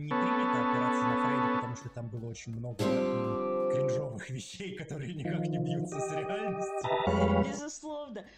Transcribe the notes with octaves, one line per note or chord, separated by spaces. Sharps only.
B3 C#4 A4
D3 F3 G3 C4 G4
D#3 F3
G4 D#5
G4 B4 D#5 E5 A5 A#5
F2 G3 G#3 B4 C#5 F5